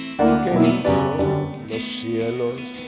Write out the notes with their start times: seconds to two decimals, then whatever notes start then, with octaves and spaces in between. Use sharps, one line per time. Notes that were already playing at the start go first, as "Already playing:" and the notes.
0.18 D2 D3 A#3 E4 D5 F#5
0.52 B2 F#3 A#3 E4
0.85 F#2 C#3 G3 B4 D5
1.19 F#2 D3 G3